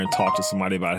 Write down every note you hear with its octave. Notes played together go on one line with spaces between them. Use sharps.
A#5
F#5
A#5
C6
D#5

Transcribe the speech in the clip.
and talk to somebody about